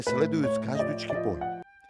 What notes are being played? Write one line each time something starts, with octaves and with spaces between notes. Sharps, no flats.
A2 B4
A2 C#5
D#5
F3 D5
D5
F3 D#5
F#5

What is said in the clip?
sledujúc každúčky pohyb.